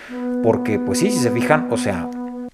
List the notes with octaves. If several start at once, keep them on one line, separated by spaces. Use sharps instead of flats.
B3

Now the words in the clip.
porque, pues sí, si se fijan, o sea,